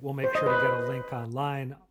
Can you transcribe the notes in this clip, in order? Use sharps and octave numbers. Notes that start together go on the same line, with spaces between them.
C5
D#5
B4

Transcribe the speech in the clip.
We'll make sure to get a link online.